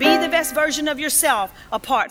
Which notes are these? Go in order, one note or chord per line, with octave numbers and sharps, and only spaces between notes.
C4 D#4 G4